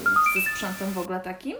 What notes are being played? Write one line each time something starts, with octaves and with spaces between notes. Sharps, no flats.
F6
D#6
D7
E7
A6